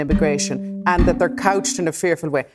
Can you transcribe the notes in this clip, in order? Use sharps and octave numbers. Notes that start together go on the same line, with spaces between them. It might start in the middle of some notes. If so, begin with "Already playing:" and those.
G3
B3 C#4